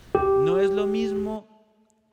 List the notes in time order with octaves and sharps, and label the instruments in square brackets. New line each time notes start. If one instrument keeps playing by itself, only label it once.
[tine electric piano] G4